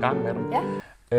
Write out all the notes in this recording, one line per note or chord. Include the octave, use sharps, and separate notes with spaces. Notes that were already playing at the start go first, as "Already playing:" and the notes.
Already playing: A#2 G#4
F#3 A4
A4
D3 A#4
B4
G3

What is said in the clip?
gang med dem. Ja.